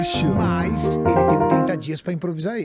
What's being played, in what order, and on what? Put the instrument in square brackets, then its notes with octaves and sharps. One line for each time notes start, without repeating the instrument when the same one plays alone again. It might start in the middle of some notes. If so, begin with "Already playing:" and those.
Already playing: [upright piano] F4
[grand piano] G1
F2 F3
D#2
D#3 A#3 G4
[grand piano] F2 [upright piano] F4 A#4
[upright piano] G4 C5
[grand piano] D#3 G3 [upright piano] F4 A#4
[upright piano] F4 A#4
[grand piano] D#3 [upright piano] C4 F4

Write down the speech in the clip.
estilo. Mas ele tem 30 dias pra improvisar,